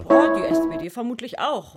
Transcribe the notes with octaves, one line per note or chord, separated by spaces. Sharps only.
E4 C#5
E4